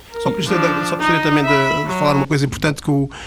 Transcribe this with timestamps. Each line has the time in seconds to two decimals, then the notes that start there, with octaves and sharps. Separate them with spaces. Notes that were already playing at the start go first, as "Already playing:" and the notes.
0.11 A#4
0.47 F3 D4
1.00 D#4 D#5
1.43 E5 B5
1.86 F#3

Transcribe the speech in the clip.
Só gostaria, só gostaria também de, de, falar uma coisa importante que o,